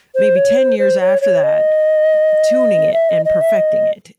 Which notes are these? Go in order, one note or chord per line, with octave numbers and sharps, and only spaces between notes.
C5
C#5
C5
C5
C#5
C#5
D#5
E5
D#5
D#5
E5
D#5